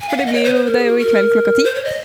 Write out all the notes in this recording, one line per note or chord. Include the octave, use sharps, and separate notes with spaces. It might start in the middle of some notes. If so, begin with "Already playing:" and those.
G#5
F5
F#5
D#5
C#5
C5
C5
A#4
G#4
F#4
A#4
C5
C#5
D#5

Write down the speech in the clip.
For det, blir jo, det er jo i kveld klokka ti.